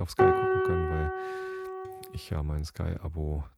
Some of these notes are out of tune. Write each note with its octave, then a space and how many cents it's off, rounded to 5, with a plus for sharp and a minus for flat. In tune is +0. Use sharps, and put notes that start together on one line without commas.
F#4 +30